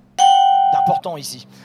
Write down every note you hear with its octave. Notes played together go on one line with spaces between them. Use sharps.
F#5 G5